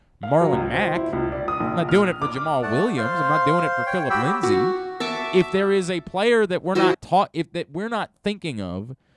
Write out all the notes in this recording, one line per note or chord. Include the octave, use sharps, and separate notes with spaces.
F5
F#3
C#2
C5
E4
C#2
D5
D#6
A#1
F6
D6
A3 D5 F#5 A5
C5 F5 C6
C#5 G5
F#4 G4 G5 B5 E6
F#4
E5 A5 C#6 D6
E4 F#4 C5 D#5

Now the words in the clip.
Marlon Mack. I'm not doing it for Jamaal Williams. I'm not doing it for Phillip Lindsay. If there is a player that we're not taught, if that we're not thinking of